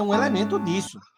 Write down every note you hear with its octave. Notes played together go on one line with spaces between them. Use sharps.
G#2 G#3 C#4 A5 C#6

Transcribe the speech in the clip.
um elemento disso.